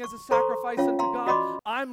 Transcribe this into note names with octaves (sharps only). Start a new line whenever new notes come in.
C#6
A4 C5 A#5 C6 C#6
C#4 F4 C#5 F5
F5 A#5 C6
F#4 D5 D#5 B5 C6 D6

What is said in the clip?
as a sacrifice unto God, I'm